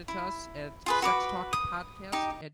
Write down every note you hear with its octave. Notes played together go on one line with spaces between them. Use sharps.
E4
F4 G#4 B4
F#4 B4 D6
D#6
D#4 G4